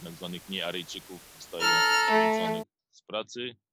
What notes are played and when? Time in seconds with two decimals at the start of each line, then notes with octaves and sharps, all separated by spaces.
1.60 A4 A#5 F6
2.11 A3